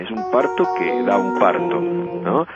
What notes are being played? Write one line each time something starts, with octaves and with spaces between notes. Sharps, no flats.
F#4
A#4
F#4
B3
A#4
A#4
F3
F3
F3